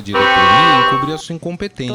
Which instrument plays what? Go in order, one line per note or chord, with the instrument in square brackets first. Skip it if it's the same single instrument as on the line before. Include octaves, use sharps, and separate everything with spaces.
[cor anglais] C4 [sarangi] G4 [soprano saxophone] B4 [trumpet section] C#6